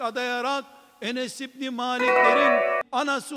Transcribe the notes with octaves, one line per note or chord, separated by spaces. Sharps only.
B4
F#4
E5
D5
C#5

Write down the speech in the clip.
adayarak Enes İbni Maliklerin anası